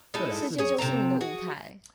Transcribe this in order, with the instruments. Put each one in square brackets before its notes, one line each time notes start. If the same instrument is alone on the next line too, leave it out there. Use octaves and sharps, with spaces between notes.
[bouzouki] G#3 D#4 E4 A4
G#4 C#5
C3 C4 A4 A#5
F#4 G#4